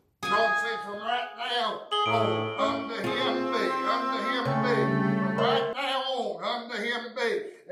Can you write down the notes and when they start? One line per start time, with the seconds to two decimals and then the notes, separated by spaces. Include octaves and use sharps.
0.23 G#4 G#5
1.92 G#4 F#7 G7
2.06 A2 D7
2.59 C#4 C#6
3.04 C4 F4 G#4
4.45 C#3 A3 C#5 G5
4.87 D3 G3
5.38 A#4 C5 C#5 E5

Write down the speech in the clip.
John said from right now on, unto him be, unto him be. From right now on, unto him be.